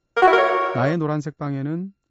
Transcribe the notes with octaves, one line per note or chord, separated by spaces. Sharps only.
A#4
F#4
E4
A#4
C#5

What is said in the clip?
나의 노란색 방에는